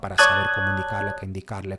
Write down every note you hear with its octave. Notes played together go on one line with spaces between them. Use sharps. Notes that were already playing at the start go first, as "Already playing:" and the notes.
C#5 D5 A5 D#6 F#6 G#6